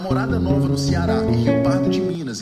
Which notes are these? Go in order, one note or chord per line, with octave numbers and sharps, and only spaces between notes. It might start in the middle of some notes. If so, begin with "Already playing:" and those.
C3
F2
C#3
C#3
F2
A3
A#2
C#4
C3
F#3